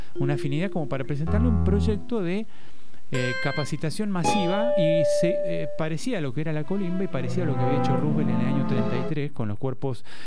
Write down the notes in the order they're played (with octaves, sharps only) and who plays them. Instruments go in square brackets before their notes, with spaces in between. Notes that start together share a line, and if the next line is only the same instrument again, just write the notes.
[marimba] F4
[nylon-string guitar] E2
[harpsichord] C5 [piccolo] C6
[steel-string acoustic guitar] D5 G#5
[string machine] E4
B2 F3
[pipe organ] B3 C4
[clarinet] C#4
[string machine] D3 [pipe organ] F3 [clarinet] A3
[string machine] G#3 G#4 E5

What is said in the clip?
una afinidad como para presentarle un proyecto de eh, capacitación masiva y se eh, parecía a lo que era la colimba y parecía a lo que había hecho Roosevelt en el año 33 con los cuerpos